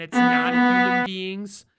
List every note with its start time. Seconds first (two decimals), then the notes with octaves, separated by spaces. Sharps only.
0.13 B3
0.53 B3